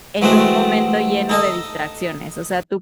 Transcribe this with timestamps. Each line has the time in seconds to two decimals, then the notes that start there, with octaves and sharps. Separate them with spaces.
0.22 E3 F#3 G#3 A3 C4 F#4
1.29 D#4 A4 D#5